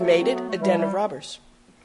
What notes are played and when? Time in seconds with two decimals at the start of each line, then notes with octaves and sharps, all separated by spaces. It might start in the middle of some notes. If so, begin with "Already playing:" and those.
Already playing: F#3 A3
0.21 C4
0.34 B3
0.48 A3
0.61 E3 G3
0.78 E3 G3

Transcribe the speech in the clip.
made it a den of robbers.